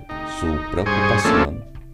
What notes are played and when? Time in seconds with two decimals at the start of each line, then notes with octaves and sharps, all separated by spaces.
0.09 D#4
0.86 G2 G#4 C5 G#5 C#6
1.25 F3 A3 A#3 C#4 D4 A4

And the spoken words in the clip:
su preocupación,